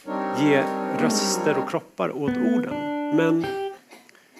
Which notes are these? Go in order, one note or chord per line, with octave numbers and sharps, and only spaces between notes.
G3 C4 D4 D#4 A#4 C#5
B3
D4
G4